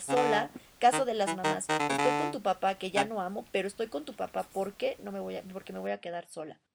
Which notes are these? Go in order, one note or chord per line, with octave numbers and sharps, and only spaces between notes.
C#3
D3
D#3
E3
D#3
D#3
D3
C#3
D3
C#3